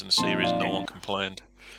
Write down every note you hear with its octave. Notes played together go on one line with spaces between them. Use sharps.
A#2 F3 C4 D#4 A5 C6
D5 F5
D4